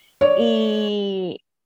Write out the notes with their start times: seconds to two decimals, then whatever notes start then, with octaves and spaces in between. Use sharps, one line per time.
0.21 C#5 D5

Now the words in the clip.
Y